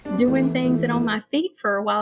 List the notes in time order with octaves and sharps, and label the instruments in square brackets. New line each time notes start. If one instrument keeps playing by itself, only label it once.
[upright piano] D4
C4
B3
[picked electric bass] E3 [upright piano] A3
[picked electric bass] E3 [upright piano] A3
[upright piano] A3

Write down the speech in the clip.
doing things and on my feet for a while.